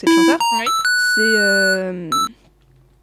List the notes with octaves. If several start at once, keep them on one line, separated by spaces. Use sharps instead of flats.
E4
A#5
E6
F#6
E6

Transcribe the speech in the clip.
c'est le chanteur. Oui. C'est. euh,